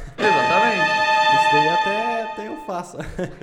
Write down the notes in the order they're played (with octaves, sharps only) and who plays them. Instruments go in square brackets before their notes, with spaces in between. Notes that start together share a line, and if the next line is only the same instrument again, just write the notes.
[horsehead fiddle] D#5 A5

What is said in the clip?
Exatamente. Isso daí até, até eu faço.